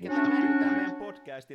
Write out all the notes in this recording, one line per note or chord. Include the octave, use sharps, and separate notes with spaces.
C#4 D4 F#4